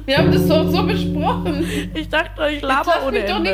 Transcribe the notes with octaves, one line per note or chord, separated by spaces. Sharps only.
F#2 D3 F3 F#3